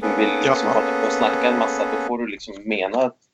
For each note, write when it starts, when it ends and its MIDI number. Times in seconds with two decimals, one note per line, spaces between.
0.02 2.07 58
0.02 2.07 59
0.02 2.07 61
0.02 2.07 68
0.02 2.07 69
0.02 2.07 71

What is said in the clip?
du vill liksom ja. hålla på och snacka en massa, då får du liksom mena